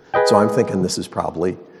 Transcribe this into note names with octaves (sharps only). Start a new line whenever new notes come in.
G#4 B4 D#5 G5